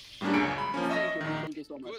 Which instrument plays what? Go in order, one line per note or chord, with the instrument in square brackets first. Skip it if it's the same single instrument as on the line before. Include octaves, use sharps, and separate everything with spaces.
[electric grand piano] A2 G3 A#3 C#4 D4
C#2 F#2 C#3 C#7 D7
B5
F3 A#3 C#4
D#5 E5 C#6 A#6
A#1 D#3